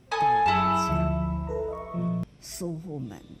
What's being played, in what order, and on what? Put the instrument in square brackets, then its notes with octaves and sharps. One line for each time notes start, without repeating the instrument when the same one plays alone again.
[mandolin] A4 G#5 D#6
[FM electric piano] F#2 G#4 C#7 [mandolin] E4 A5
[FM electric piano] D2 F3 E5
A4 B4 A#5
D#5 E5 C#6
A#2 F3